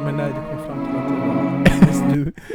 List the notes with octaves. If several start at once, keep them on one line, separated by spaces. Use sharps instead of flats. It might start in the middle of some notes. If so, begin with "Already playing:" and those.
Already playing: D#3 A3 D#4
C#3 F#3 B3 E4
C#3 F#3 B3